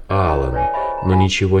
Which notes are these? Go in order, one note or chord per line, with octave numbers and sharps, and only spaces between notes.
C#5 D5
E4 G#4 A4 C#5 G5 A#5
A4 B4 C#5 D5 E5 G#5
G4 C5 C#5 D#5 E5 B5
A#5
F4 F5 G#5 B5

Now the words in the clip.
Алан, но ничего